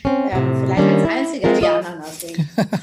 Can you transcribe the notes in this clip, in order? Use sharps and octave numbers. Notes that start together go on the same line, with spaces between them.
C4 C#4
A2 C3
D#3 G3 A#3 C#4 D4
E4
G#3 C4 F4 A#4
F4 D#5